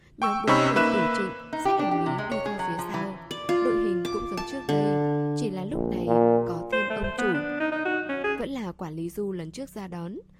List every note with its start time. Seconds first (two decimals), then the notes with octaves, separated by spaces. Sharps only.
0.22 G5 C#6 E6
0.47 C3 C#4 D#4 B5 C#6 E6
0.76 A#3 B4 E5 F#6 E7
1.53 D#4
1.65 G4
1.79 D4
1.91 G4
2.06 C3
2.18 G#3
2.31 C#5
2.46 G#4
2.59 F#3
2.79 F3
2.94 E3
3.31 D5
3.49 F4
4.05 D6
4.37 A5
4.69 D3
5.73 A#1
6.07 A#2
6.72 C5
6.90 A3
7.04 C5
7.18 B3
7.34 D4
7.60 D#4
7.72 D#4
7.85 F#4
8.09 C#4
8.24 G#4